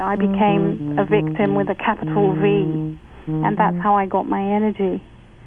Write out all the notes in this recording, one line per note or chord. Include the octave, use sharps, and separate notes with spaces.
G3
E3
D3
D#3
D3
D#3
D#3
F3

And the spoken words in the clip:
I became a victim with a capital V, and that's how I got my energy.